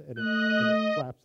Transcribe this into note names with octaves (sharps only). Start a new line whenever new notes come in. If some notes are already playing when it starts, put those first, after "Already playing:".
A3 D#5 F#6